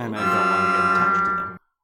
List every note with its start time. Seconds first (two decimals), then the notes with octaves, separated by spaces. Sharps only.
0.16 F#2 G3 F4 F5 E6